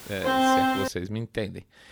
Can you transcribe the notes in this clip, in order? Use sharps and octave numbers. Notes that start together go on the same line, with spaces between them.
C4 C5